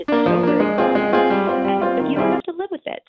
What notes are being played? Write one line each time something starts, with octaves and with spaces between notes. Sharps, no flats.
A#3 D4
F3
A#3 D4
G#3
C4 F4 G#4
G#3
C4 F4 G#4
G3
C4 F4
G3
C4 F4
D#3
G3 C4 E4 G#4